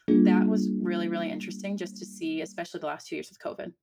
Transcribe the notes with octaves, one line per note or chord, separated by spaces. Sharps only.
G3 A#3 D4 F4 G#4